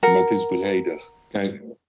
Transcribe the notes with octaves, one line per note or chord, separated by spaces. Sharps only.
A#4 F#5